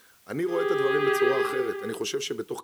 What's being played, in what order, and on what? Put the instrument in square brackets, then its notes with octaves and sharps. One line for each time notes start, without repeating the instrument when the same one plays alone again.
[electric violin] G4 G#4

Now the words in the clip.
אני רואה את הדברים בצורה אחרת. אני חושב שבתוך